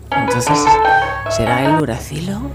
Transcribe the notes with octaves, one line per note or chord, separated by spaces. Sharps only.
C#4
B4
D3
A4
G5
C#5
E5
C#4
D#4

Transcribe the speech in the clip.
Entonces, ¿será el uracilo?